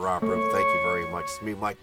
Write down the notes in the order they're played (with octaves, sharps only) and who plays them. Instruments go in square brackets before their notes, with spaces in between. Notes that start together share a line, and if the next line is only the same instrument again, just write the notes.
[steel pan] A3 [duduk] C#5 [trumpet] C#6